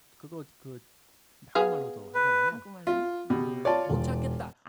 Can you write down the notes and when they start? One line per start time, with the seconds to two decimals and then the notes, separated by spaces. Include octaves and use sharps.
1.55 B3 G#4 F5
2.15 B4
2.87 F4
3.30 B2 G4
3.65 F4 C#5 D5 A5
3.90 E1